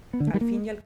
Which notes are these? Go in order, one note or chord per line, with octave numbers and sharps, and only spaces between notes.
B3
D3
A3
G3
A#3